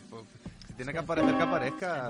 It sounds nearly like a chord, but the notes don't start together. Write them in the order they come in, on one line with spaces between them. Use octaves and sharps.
D#4 C#5 C4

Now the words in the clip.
Pues, Si tiene que aparecer, que En aparezca.